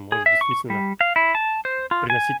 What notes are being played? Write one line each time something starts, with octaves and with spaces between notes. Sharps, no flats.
G#4
E5
C#6
G3
F5
E4
A5
C5
F4
G#5